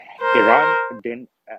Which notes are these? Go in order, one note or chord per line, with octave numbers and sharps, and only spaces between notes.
A#4 C5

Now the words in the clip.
Iran didn't